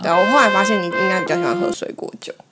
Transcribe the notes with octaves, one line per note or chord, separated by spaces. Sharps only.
C5
C5
F4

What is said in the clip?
对，我后来发现你应该比较喜欢喝水果酒。